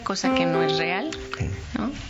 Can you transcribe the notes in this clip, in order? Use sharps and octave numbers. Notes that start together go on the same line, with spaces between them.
C4
G4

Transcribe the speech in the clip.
cosa que no es real. ¿no?